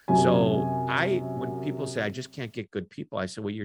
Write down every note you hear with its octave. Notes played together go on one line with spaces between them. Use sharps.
F#2 C3 F#3 G#5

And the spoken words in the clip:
So I, when people say I just can't get good people, I say, well, you're